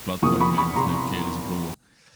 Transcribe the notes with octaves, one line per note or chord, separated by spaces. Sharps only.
E2 C3 F3 A#3 C#6 D#6
B5 C#6
B5 C#6
C3 A#5 C6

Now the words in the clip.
platvormi, kus neid keeli saab luua.